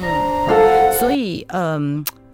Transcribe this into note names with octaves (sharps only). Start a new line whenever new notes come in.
D4 C5 A#5
C2 A4 C5 F5 F#5